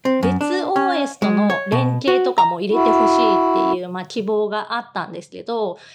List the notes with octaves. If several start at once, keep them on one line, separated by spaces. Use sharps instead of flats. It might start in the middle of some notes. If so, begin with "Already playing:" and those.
C4
F#2
D4
C#4
G#3
C#5
B2
F#4
A#5
E4 F#4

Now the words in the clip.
別 OS との連携とかも入れてほしいっていう、まあ、希望があったんですけど、